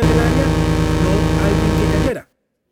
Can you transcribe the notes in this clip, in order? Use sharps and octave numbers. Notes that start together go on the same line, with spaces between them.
A1 E2 D#3